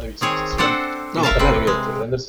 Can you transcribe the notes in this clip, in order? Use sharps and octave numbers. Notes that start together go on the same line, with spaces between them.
D#3 C4 G#4 C#5
C4 D4 A4 C5 F#5
A#4 E5 F5 A5
C3 C4 B4
G#3